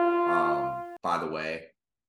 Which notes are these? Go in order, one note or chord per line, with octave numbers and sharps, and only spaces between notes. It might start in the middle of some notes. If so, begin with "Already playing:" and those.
Already playing: F4